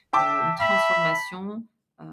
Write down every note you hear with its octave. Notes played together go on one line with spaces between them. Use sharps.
E5 G5 A5 D6
E5 B5